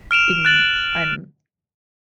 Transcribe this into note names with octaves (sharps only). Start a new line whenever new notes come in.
F6 D7 E7 F7
F#6 A6 F#7